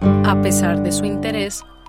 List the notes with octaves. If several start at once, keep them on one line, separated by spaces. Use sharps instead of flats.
G2 D3 G3